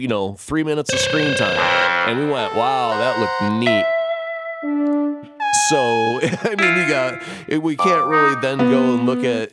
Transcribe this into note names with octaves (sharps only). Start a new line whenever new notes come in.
C5 C#5
F2
A4 A5
C5 F#5 A#5
E5
D4
G#5
E4 F4
F2 D6
D#4
B3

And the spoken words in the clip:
you know three minutes of screen time, and we went, "Wow, that looked neat." So, I mean, you got, we can't really then go and look at,